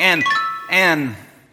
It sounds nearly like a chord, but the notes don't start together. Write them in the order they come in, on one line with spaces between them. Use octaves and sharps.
D#7 B6 C#6 A6 E6